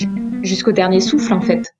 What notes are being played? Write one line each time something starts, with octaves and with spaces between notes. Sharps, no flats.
G3
A#3
B3
A#3
A3
A#3
A3
A#3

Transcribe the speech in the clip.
jusqu'au dernier souffle en fait.